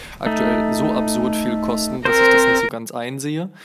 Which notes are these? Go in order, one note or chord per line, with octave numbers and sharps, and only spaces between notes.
A3 D#4
C4 A#4 C5